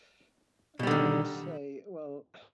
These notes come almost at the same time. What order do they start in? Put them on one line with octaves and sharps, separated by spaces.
B2 G3 D3 D#3